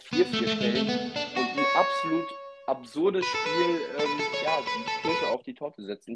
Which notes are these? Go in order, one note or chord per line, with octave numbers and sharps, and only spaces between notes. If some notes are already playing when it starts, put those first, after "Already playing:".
B3
A3
A3
G#3
A3
B3
D4
F#4
C#5
B4
A4
B4
A4
B4
A4
C#5
B4
B4
A4
A4
B4